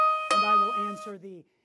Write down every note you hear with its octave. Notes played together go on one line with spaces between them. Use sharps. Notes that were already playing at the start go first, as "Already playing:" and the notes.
Already playing: D#5
D#5